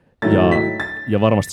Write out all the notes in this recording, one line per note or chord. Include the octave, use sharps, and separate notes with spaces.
G#2 D#3 F#3 A3 E4 A6
B6
A6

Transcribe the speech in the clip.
Ja, ja varmasti